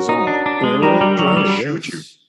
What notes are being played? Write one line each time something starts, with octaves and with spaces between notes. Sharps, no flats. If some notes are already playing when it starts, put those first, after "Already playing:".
Already playing: C#4 F#4 A#4
D#4
D4
D4
G#3
G3 D4 G4 A#4
G3
F#3
G3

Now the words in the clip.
zone. Oh, try and right. shoot yes.